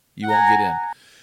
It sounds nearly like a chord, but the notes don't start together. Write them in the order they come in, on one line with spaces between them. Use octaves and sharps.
F#5 A#5 G#5